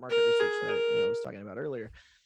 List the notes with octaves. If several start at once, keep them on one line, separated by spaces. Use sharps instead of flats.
A#4
G#4
A#4